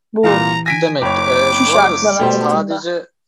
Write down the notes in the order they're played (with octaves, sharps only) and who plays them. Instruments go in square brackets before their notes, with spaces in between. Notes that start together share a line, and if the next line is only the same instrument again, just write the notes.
[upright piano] C2 A#2 F5 [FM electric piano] E3 [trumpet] A#5
[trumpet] G#5 [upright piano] A#6 B6 D7
[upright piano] F#1 C#5 [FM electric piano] G5 B5 [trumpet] D6
[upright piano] B2 G4 C5 [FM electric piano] A3